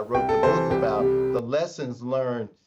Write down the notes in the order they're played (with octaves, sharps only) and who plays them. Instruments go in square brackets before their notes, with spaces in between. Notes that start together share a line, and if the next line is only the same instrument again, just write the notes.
[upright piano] C2 G5
A4
C3 E3 C5
C2 G4
C3 G3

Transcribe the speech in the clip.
wrote the book about, the lessons learned